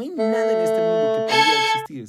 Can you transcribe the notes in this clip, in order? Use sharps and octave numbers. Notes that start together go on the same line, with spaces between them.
A3
A4 G#6 C#7